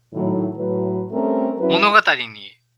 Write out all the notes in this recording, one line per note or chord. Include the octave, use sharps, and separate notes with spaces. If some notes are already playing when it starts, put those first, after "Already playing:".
A2 D#3 F#3
A2 F#3 B4
G3 A3 C4 C#4 A4 A#4
G2 F#3 C#4 E4 B4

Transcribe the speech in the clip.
うん。物語に